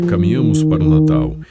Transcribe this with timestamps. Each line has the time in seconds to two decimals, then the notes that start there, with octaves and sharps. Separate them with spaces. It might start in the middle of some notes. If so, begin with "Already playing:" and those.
Already playing: F3
0.34 D#3
0.79 D#3